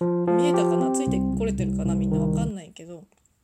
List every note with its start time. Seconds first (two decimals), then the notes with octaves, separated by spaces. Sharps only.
0.01 F3
0.27 F3
0.54 G4
0.80 C4
1.07 C2
1.33 C2
1.59 C2
1.85 C2
2.11 D#3